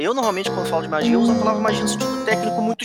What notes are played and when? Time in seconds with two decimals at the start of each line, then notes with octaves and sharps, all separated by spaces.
0.23 D5
0.46 C2
1.02 A#1
1.28 G#2
1.68 C#2
2.01 C4
2.31 F3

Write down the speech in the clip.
Eu normalmente quando falo de magia eu uso a palavra magia no sentido técnico muito